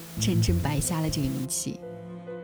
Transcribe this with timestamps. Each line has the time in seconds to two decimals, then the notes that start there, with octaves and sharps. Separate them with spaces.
0.17 A2
0.32 A2
0.47 F2
0.63 A#2
0.78 B2
1.08 A#2
1.24 B2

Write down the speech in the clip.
真真白瞎了这个名气。